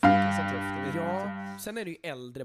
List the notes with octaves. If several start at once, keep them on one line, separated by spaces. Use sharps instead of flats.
G2 F5